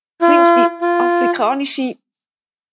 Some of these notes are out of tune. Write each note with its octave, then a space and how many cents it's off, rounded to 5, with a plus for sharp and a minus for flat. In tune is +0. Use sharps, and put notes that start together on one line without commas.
F4 -40
F4 -10